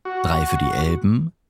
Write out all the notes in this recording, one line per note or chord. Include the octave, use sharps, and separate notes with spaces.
F#4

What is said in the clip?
drei für die Elben,